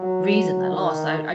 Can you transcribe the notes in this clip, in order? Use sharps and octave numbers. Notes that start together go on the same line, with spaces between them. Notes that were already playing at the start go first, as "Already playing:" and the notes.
Already playing: F#3
D#3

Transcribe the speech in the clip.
reason I lost. I, I